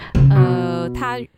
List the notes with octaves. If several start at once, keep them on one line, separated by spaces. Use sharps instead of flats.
C#3
B2